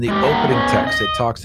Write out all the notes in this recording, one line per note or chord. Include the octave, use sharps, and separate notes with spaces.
G#3 G4
A#2 G3 E5 F#5 A#5
B2 C#4
D#5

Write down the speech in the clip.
the opening text, it talks